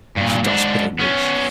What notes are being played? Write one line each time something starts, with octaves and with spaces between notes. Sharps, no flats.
G2 A#2
G#2 D4
B3 C#4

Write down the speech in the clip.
für das brenne ich.